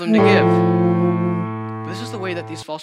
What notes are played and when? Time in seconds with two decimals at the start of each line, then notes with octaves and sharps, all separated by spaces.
0.06 A3
0.18 A2 G3 A3
0.40 F3